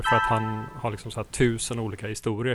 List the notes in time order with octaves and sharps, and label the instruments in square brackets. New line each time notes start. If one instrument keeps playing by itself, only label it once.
[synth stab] A5 B5 E6 G6